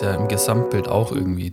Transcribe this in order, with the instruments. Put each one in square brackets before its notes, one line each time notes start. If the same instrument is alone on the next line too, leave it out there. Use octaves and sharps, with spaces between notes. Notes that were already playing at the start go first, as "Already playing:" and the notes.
Already playing: [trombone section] C#3 F#3 B3 [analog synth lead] G4
[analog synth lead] F#4
C#4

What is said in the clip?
ja im Gesamtbild auch irgendwie